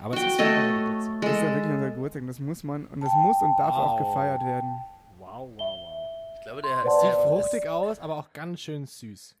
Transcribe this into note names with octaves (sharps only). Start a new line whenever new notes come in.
F#4 G5
A3 A4 C#5 D#5
G#3 A4
G5 A5
E5 G7
C6
B4 C5 D5 F#5 A5 C6
D5